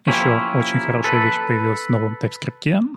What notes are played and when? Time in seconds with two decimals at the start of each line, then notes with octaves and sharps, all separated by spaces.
0.07 F3 A#3 C#4 E4 G4
1.04 A4 B4